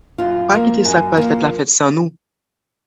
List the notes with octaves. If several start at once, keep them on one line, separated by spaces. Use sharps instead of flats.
F#2 F4
F3 A#3
F#2
F3 A#3